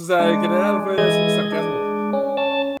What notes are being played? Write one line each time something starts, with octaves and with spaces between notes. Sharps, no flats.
G#3 D4
E3 G#3 D#5 G#6
D4
C#4
C#4 A5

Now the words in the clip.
O sea, en general fue así sarcasmo.